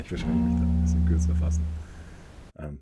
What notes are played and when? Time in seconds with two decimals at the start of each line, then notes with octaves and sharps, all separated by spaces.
0.16 D#2 F3